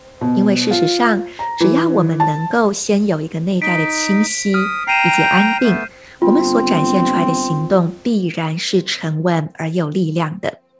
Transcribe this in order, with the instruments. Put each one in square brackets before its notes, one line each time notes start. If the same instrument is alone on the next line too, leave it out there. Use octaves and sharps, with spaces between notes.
[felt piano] B2
F4
A#5
E3
A5
[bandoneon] D#4 [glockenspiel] B6 D7
[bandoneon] D#6 [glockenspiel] F6
[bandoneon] G5 A#5 [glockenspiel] C7 D#7 E7
[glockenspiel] G6
[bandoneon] A3 B3
[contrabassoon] G1 [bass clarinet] C4 [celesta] F4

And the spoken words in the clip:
因为事实上，只要我们能够先有一个内在的清晰以及安定，我们所展现出来的行动必然是沉稳而有力量的，